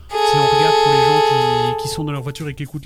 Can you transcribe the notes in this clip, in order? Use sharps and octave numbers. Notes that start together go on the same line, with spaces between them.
G#4 A4